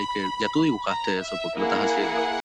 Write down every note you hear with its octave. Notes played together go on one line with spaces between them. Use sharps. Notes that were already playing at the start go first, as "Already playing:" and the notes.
Already playing: B5
A#5
E5
A#3 E4 G#4 F#5